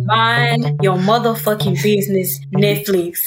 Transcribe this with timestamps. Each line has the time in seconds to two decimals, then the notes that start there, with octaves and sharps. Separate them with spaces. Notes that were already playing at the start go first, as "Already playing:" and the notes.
Already playing: B2
0.37 C#3
0.51 D3
0.65 D3
0.80 D3
1.60 D3
1.67 C#3
2.55 D3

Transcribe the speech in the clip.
Mind your motherfucking business, Netflix.